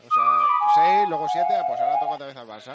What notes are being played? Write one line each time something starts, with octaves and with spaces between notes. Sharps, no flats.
D#6
D6
D#6
D6
B5
G#5
F#5
F5
F#5
F5
F#5
D#5
F5
F#5
G#5